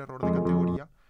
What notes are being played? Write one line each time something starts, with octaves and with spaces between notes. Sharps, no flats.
F2 G#3
F2